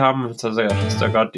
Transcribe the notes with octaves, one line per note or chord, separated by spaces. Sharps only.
G2
A2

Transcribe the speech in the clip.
haben. Das hast du, du gerade